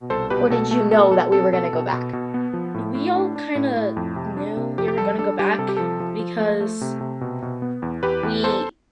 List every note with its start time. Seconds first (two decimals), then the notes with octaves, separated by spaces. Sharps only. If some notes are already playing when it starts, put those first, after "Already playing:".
Already playing: B2
0.10 C2 A4 C5
0.30 B2 G4 B4
0.50 B2 A4
0.71 A3 A4
0.91 B2 A4
1.11 B2 A4
1.32 C4 A4
1.53 B2 A4
1.73 B2
1.93 B2
2.13 B2
2.34 B3
2.53 F3
2.74 A2
2.95 A2
3.15 D4
3.36 D4
3.55 A2
3.77 A2
3.97 F2
4.16 C3
4.37 D4
4.57 C3
4.78 F2 G4
4.88 G4
4.98 G3 A4
5.18 D4 A4
5.39 G3 G4
5.58 C3 A4
5.69 G4
5.77 F3 A4
6.00 F3
6.19 F3
6.40 A3
6.61 A3
6.81 C3
7.01 C3
7.21 B2
7.42 B2
7.62 B3
7.82 E2
8.03 E2 G4 B4
8.23 E2
8.43 B3 A4 C5